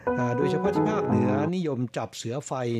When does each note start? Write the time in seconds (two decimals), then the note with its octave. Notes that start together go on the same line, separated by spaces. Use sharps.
0.07 B3 B4
0.41 F#3
0.65 G#4
0.75 D#3 A4
1.10 G#2